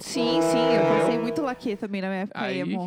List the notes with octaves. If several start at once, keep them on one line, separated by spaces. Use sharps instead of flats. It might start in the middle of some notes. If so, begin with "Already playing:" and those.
D#3 E3 E4 A#4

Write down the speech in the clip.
Sim, sim. Eu Entendeu? passei muito laque também na minha época Aí emo.